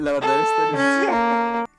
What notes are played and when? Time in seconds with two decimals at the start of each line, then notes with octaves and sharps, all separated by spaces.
0.21 A4
0.76 C#4
1.10 A#3